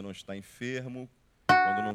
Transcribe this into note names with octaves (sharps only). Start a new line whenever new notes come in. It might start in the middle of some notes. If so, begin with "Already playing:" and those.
F#4